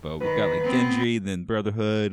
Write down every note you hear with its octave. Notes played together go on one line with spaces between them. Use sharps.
D#3 B4
B3 C4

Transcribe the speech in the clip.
vote. We've got like Gendry, then Brotherhood.